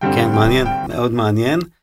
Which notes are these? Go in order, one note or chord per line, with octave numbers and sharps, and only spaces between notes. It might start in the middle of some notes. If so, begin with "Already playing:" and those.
G2 D3 G3 C4 G5
G5
G5